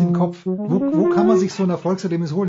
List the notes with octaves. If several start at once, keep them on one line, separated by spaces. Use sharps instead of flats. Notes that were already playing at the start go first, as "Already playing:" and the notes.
Already playing: F3
F#3
G#3
B3
C#4
D#4
F4
F4
F#4